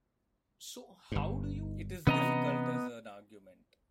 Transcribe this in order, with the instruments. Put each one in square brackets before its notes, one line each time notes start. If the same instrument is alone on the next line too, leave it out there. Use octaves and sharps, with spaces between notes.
[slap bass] G1 G2
[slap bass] C3 E3 C#4 [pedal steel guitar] B3 D#5 A#5